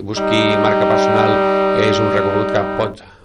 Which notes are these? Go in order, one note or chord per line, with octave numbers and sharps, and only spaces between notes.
G3 D#4